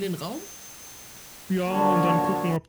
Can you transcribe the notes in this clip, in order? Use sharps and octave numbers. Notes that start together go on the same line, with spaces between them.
D3 F3 F#3 A#3 C#5 A5